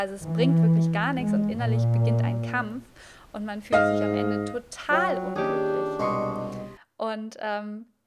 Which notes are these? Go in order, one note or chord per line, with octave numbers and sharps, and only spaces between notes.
E3
G#3
A#2
G#2 D#5 F5 F6
F#3 F4 C#5 G5
D#2 C#4 D4 G4 G#4
C2 B2 G#3 C6 C#6 D#6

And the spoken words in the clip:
Also es bringt wirklich gar nichts und innerlich beginnt ein Kampf und man fühlt sich am Ende total unglücklich. Und ähm,